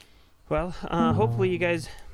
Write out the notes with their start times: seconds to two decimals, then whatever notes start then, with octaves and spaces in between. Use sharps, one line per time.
1.00 A#3
1.11 G#2
1.22 A#2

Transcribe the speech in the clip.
Well, uh, hopefully you guys,